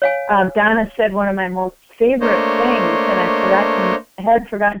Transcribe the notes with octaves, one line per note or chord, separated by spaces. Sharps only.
C#5 F5 G#5
A3 A#3 D4 C5 C#5 D#5